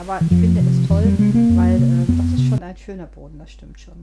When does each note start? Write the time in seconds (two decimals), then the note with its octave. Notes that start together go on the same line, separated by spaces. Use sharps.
0.21 E3
0.31 F2 F3
0.60 C3
0.90 F2 E3
1.05 G3
1.19 C3 G#3
1.34 A#3
1.49 F2
1.79 C3
2.08 F2 B3
2.38 C3